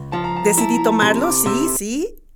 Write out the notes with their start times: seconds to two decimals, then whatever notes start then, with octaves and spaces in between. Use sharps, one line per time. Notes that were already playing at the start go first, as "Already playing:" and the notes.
Already playing: C#2
0.12 F3 A5
0.24 A#5
0.36 A5
0.49 A#5
0.58 E4 A5
0.74 A#5
0.85 A5
1.02 C3 B5
1.23 D6
1.46 C3 E6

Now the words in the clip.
Decidí tomarlo, sí, sí.